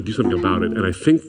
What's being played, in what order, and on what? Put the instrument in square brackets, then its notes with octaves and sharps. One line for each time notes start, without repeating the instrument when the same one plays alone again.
[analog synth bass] B3 [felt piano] F4
[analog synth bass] D4
[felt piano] A3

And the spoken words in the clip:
do something about it and i think